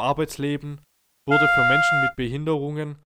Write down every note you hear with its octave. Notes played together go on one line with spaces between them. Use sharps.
F5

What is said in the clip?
Arbeitsleben wurde für Menschen mit Behinderungen